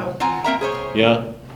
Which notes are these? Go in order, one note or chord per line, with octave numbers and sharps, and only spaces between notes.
C4 F4 F#5 G#5 A#5
A#3 C4 A#4 E5 G5 A#5
G#4 C5 C#5